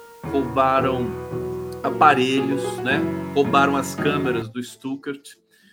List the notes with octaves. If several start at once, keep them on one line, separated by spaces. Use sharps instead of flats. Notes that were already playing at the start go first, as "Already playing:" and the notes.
Already playing: A#4
E2 C#3 E3
E2 B2 F#3 B4
E2 B2 F#3
A#2 F#3 A#4
G#4
A#2 F#3 G#4
B4
G#4
F#4
F#2 C#3 E3 E4
F#2 C#3 E3
F#2 D#3 F#3 D#4
F#4